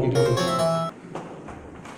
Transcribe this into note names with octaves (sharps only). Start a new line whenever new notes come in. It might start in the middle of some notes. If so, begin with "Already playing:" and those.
C#3 A#4
C5
F3 C4 C#5
E5
E3 E5